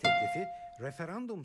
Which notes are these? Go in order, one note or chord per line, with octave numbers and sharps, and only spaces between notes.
F5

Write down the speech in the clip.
teklifi referandum